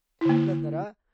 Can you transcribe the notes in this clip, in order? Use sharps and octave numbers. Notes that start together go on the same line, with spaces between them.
D3 A#3 E4